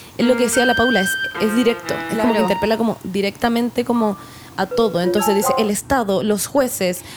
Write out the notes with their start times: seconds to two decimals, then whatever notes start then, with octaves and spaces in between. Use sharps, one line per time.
0.20 A#3
0.53 G6
1.35 F3
1.84 E3
2.28 A#5
3.96 D6
4.71 B4
5.04 F4 C#5
5.17 G#5 A5 E6 G#6 F7
5.42 C5 C#5 F#5 G5 C6 D#6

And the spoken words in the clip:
es lo que decía la Paula es, es directo es como Claro. que interpela como directamente como a todo entonces dice el Estado los jueces